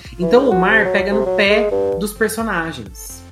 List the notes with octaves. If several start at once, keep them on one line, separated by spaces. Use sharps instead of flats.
E3
G#2
F#4
C3
F#3
C3
F#3
G#3
G2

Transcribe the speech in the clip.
Então o mar pega no pé dos personagens.